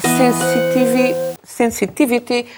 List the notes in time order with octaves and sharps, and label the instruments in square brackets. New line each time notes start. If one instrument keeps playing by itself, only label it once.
[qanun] E3 B3 D#5
[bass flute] C5 [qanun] F#5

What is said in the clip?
sensitivity sensitivity